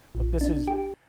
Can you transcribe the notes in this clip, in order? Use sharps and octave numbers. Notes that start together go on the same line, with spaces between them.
A#1
D4
G4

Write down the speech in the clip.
look, this is,